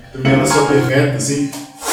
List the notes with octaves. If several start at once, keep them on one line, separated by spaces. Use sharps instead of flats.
C2 D3 A#3 E5 C#7 F#7
G#5 A#5 C6 C#6 F6 G#6
E3 C4 F#4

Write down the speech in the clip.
Também ela sobe reto, assim.